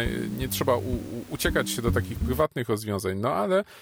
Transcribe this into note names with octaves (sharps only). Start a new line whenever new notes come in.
G#3
G2
B3
G3 D#4
F#2 E3
D#2 A#3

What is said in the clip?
nie trzeba uciekać się do takich prywatnych rozwiązań, no ale